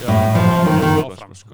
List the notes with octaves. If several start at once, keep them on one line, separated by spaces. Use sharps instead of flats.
A2
F3
D#3
D#3